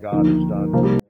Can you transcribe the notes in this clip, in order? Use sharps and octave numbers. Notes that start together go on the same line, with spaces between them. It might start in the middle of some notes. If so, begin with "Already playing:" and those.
D2 D3 D#3 F3 A#3
C2 C3 D#3 F3 A#3
G3